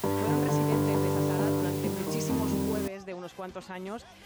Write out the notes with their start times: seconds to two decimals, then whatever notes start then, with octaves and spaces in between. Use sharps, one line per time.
0.04 G2
0.27 D3
0.48 D3
0.72 G2
0.95 G2
1.16 D3
1.39 G2
1.62 G2
1.84 G3
2.07 D#3
2.29 F2
2.51 G3